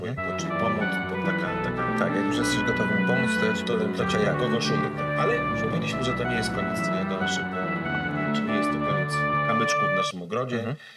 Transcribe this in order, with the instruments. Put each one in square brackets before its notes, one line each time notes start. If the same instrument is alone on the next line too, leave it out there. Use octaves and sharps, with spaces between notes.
[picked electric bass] F#2 [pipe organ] E5
[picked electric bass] E3
[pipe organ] D5
[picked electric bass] G3
[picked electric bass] F#2 [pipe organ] F#5
[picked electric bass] F#2
[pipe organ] B4
[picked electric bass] E3
[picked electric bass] B1 [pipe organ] A4
[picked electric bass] B2
[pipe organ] G4
[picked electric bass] A3
[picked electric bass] D4 [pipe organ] A4
[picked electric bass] B1
[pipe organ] B4
[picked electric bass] B2
F#2
F#3
A3
F#2
F#2
F#3
[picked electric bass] D2 [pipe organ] G4
[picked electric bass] D3
[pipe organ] F#4
[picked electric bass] A3
[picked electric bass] D2 [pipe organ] G4
[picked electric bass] D2
[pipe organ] D5
[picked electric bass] D3
B1
A2
E3
[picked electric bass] B1 [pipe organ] E5
[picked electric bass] B1
[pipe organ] F#5
[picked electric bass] A2
[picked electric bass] F#2 [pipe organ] E5
[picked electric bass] E3
G3
[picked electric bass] F#2 [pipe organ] F#5
[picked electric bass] F#2
[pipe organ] E5
[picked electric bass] E3
[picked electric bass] D2 [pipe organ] F#5
[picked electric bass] D3
[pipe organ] E5
[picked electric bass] A3
[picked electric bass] D4 [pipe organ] D5
[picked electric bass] D2
[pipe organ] D5
[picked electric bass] D3
[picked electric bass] D2 [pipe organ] D5
[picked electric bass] D3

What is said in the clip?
swojego, czyli pomoc, po, taka, taka Tak, jak już jesteś gotowy mi pomóc, to ja ci to, powiem to trochę czy jak. kogo szuka. I- Tak. Ale mówiliśmy, że to nie jest koniec y, do naszego, y, czy nie jest to koniec kamyczków w naszym ogrodzie, Mhm.